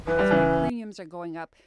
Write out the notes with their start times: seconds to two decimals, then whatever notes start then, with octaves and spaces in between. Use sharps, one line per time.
0.07 E3 B4
0.19 G3
0.31 C#3 E3